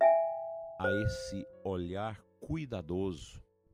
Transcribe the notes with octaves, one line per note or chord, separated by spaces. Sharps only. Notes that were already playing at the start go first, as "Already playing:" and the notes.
E5 G5 G#5
C5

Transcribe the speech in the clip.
a esse olhar cuidadoso